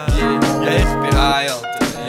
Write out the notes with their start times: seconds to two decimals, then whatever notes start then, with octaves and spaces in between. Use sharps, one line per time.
0.17 C#3 A#3 D#4 G#4
0.81 C#3 A#3 D#4 G#4